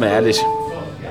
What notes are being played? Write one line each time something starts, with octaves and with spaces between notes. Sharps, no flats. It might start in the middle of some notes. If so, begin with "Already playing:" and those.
Already playing: D#5
A4
A5